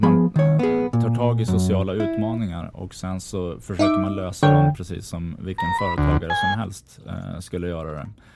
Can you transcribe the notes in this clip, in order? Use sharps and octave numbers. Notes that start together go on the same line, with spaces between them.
F3 B3 G#4 B5
D#3 C#5
B3 G#4
A#2
F#2
E4
D#4 E5 D6
D3 C#5 G5
A#5
B5
D2
G#5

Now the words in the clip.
man eh, tar tag i sociala utmaningar och sen så försöker man lösa dem precis som vilken företagare som helst eh, skulle göra det.